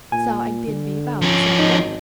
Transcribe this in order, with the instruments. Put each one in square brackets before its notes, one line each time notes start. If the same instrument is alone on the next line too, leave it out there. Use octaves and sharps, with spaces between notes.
[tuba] A#2 [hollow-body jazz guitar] G#5
[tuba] D3
[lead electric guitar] F3 C#4
[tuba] G#1 [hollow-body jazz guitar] D#4 D#5